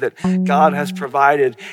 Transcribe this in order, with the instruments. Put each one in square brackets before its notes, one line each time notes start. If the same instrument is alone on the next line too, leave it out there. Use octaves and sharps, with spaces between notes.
[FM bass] F#3